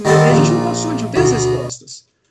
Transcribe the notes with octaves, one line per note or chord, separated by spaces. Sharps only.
D#3 G3 B3 C4 A4
A#1 A#2
D2 B2